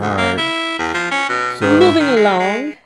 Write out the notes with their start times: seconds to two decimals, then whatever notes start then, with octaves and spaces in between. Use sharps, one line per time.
0.02 D2
0.18 A#3
0.38 E4
0.79 E2
0.94 F3
1.11 C#4
1.29 B2
1.61 D#3
1.80 E4
2.00 D#3
2.16 G#3
2.39 G#3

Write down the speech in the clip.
All right. So moving along.